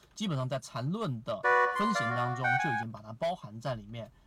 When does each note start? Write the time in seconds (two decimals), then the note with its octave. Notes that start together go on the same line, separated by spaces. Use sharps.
1.44 F#4 B4 D5
1.76 C6
1.95 D5 F5
2.10 F#4
2.44 F#5 G5
2.59 G#5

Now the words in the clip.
基本上在缠论的分型当中就已经把它包含在里面。